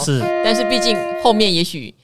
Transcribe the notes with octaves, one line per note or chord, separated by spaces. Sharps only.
F4 D#5